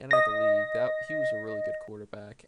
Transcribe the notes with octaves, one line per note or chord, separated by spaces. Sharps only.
D#5 A#6